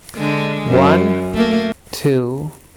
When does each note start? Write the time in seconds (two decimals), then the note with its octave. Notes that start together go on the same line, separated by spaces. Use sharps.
0.16 D3 G#3
0.68 F#2
1.34 A3 A#3